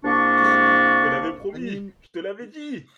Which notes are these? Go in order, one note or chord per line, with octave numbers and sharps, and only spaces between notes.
C2 A#3 D4 C#6